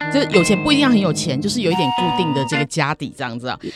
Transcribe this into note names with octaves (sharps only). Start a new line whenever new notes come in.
D#3 D4
D2 G#2 C5
F#5 A#5
A#2 B3
A#3 D4 F4 F5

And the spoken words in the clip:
就有钱不一定要很有钱，就是有一点固定的这个家底这样子啊。